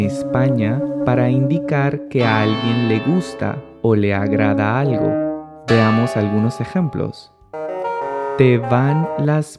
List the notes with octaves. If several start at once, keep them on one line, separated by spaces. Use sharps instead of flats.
C#3 D4 C#5
C#3 E3 C4 A4
C#4
D#3
G4 G#4 C#5 D5 E5 F#5
D#3
F#3
A#4
C#3
C4
A#4
D#3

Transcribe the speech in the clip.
España para indicar que a alguien le gusta o le agrada algo. Veamos algunos ejemplos. ¿Te van las